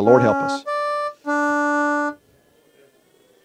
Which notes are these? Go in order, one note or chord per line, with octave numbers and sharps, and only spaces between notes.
C#4
D5
D4